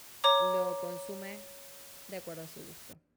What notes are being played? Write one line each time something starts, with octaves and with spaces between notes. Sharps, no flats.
C#5 A#5 D6